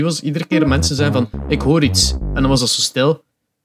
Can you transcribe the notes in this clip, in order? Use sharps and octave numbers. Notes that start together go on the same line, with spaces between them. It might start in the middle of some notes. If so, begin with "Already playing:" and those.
D#4
E2
G#2
C#2
F#2
C2
G1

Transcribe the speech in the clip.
Was iedere keer mensen zijn van, ik hoor iets. En dan was dat zo stil.